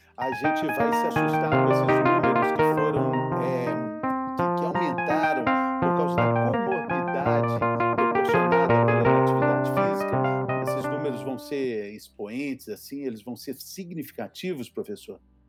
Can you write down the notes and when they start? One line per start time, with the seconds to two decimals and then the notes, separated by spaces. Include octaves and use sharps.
0.22 A#5
0.32 G#5
0.44 D#4 G5
0.69 G#5
0.80 A#3
0.93 A#5
1.16 D#3 G#5
1.33 G5
1.52 C3 F5
1.71 D5
1.88 D#4 G4
2.05 F4
2.23 A#3 F4
2.35 F4
2.42 G4
2.59 D#3 A#4
2.77 C5
2.96 C3
3.13 A#5
3.32 F3
3.67 D#4
4.03 C4
4.39 F3
4.75 F3 A#5
4.98 G#5
5.10 D#4
5.23 G5
5.47 C4 F5
5.82 F3
6.18 A#2 F5
6.36 G5
6.54 A#3 A#5
6.72 G#5
6.89 F3 G#5
7.08 G5
7.26 A#2 F5
7.43 D5
7.61 A#2 F4
7.80 F4
7.98 A#3 F4
8.15 G4
8.29 A#4
8.34 F3 G#4
8.52 A#4
8.69 A#2 A#4
8.88 G#4
9.05 C3 A#4
9.42 D4
9.77 G3 D5
10.00 D#5
10.13 C3
10.24 F5
10.48 C3 D#5
10.67 D5
10.84 D4